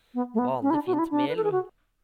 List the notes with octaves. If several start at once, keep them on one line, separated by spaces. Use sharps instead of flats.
B3
A3
B3
C#4
E4
D4
F#4
D4
E4
D4
B4
A4
G#4
F#4